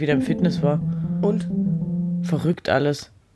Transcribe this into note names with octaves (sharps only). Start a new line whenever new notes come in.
C4
A3
F3
E3
E3
F3
G3
E3
F3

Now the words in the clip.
wieder im Fitness war. und Verrückt alles.